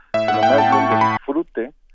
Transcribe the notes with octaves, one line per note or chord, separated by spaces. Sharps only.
A2 E5
F#5
A2
G5
A2
A5
A2 C#6
A2
B5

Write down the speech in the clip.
sino más bien de disfrute